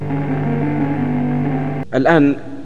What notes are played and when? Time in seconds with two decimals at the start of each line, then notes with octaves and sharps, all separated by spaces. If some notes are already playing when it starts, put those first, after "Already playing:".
Already playing: G2 D3
0.10 C#4
0.28 C4
0.45 A#3
0.63 D4
0.80 C#4
0.97 G2 D3 B3
1.45 C#4
1.50 C4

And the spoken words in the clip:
الآن